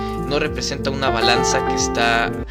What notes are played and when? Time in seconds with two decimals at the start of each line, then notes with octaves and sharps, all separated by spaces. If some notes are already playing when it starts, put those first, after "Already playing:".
Already playing: A2 G4
0.17 F3
0.47 A#3
0.77 A2
1.07 A2 F4
1.22 G4
1.36 F3 A4
1.52 G4
1.67 C4 G4
1.96 A3
2.26 A#2